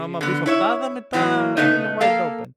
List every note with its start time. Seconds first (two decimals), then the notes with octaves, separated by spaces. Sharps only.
0.21 D3 B3
0.46 E4 C#5 E5
1.13 A2 E3 F#3 G#3
1.57 C#3 A3 B3 D#4
2.01 A#3 A4 F5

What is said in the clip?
άμα μπεις οχτάδα μετά Ναι, είναι ναι. wide open.